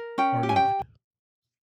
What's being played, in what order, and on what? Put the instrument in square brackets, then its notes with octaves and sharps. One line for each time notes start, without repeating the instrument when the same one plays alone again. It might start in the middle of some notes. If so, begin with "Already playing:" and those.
Already playing: [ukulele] A#4
C#4 G5
G4
G#5
G5